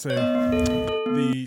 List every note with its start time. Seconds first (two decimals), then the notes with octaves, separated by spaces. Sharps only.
0.10 C#5
0.16 B3 D#5
0.35 B3
0.52 A4
0.70 A4
0.89 A4
1.06 B3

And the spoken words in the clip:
say, the